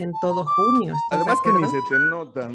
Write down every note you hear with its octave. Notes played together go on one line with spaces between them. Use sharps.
A5
A#5
D6
A#5
A5
C6
C#6
B5
F#6